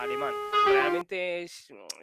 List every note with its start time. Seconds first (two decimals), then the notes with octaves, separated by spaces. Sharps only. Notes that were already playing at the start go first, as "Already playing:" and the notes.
Already playing: G#4
0.52 G#4
0.66 G4
0.79 F4